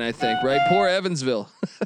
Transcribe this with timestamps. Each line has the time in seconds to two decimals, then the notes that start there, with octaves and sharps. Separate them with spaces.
0.21 F#5
0.51 F5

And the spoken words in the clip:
I think right. Poor Evansville.